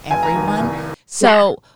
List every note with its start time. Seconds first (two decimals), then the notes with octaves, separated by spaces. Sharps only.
0.11 F1 G#5
0.23 A#5
0.36 D#2
0.48 G#5
0.60 C2